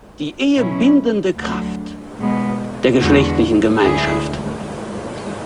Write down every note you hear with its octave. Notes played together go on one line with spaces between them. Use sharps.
B2 F#3 C#4 E4
D2 D3 F#3
B2 G#3 B3
E2 D3 G#3 D4 F#4
D2 D3 A3 E4 G#4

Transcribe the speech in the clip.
die ehebindende Kraft der geschlechtlichen Gemeinschaft,